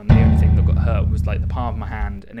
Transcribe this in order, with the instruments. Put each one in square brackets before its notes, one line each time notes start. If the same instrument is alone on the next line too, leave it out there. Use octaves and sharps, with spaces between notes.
[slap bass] F#1 D#2 A2 A3